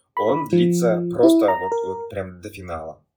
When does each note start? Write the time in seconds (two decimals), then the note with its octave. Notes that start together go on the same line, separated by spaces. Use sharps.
0.17 B5
0.53 F3
1.23 E4
1.48 A#5
1.72 A#4